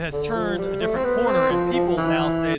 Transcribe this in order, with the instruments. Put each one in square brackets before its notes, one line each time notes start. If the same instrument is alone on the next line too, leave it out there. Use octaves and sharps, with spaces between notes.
[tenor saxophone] D3
F3
G3
A3
C4
B3
C4
F3
F3
E3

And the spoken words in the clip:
has turned a different corner, and people now say